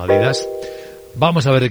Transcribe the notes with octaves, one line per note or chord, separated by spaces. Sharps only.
F4 G4 A#4 B4 D#5 G5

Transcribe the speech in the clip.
Adidas. Vamos a ver de